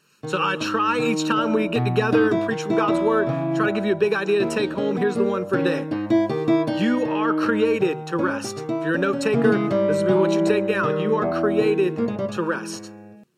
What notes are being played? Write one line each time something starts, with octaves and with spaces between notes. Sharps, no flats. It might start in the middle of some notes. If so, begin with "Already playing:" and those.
D#3
G#2 D#4
D#3
E2
B2
G#2 D#4
E4
D#3
E4
E2 E4
C#3 E3
G2
E3
D#2 E4
D#4
D#3 C#4
B3
G2 A#3
D#3 C#4
G#2 D#4
E4
D#3 G4
E4
G2 D#4
D#3
G#2
D#3
G#2 C#4
G4
D#3
E4
E2 C#4
C#4
C#3 E3 A#3
A#3
G#3
G#2 G3
E3
G#2
D#3
E2
D#3
G#2 A#3
G#3
G3
G#3
E3
G#2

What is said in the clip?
So I try each time we get together and preach from God's word, try to give you a big idea to take home. Here's the one for today. You are created to rest. If you're a note taker, this will be what you take down. You are created to rest.